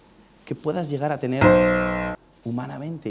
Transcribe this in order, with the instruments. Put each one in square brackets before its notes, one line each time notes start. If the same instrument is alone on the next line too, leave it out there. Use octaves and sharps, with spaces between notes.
[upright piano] B1 C5